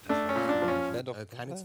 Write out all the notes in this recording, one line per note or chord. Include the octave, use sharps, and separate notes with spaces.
A3 D4
C#4
A#2
D4
F3
C#4